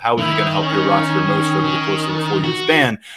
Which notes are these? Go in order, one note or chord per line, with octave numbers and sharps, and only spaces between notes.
D#3 E4
C#4
D#3
F#4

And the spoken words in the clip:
How is he going to help your roster most over the course of a four year span?